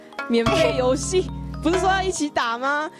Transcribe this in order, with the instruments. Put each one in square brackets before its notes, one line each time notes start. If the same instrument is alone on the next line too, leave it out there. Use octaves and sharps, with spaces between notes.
[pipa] C#4
[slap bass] B1 D3 C#4 [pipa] G3 E5 C#6
[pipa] E4 F4